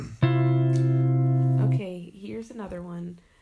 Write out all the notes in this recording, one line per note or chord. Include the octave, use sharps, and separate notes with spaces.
C3 E4 F4